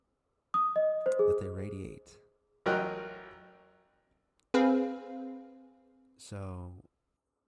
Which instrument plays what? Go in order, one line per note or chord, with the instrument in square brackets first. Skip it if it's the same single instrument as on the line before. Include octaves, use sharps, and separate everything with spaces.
[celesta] D#6
D#5
C5
G#4
[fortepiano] A1 F#3 A#4 D#5 G5 F#6
[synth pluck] C4 G#4 B4 F5